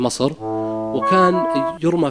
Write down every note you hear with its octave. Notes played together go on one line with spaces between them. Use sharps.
A2
C#5 C#6
E4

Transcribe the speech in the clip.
مصر وكان يرمى